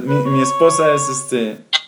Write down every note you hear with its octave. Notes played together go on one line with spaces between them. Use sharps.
B4
C#5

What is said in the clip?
Mi, mi esposa es este